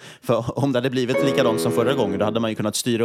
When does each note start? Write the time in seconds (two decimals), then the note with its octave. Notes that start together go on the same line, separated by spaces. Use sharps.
1.14 E2 C#5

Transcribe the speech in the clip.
för om det hade blivit likadant som förra gången, då hade man ju kunnat styra